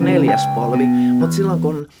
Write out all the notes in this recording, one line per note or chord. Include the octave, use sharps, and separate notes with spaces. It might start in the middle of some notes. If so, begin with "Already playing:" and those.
Already playing: C#3 E3 F#5
C#2 G5
B2
E2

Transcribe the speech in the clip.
neljäs polvi, mutta silloin kun